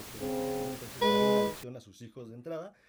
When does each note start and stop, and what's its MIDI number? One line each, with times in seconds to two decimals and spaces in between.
0.17 0.71 49
0.17 0.71 60
1.01 1.44 56
1.01 1.49 71